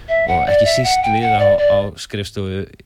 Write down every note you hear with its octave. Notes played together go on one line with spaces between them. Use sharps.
E5
F#5
D5
E5
F#5
G5
F#5
D5
D5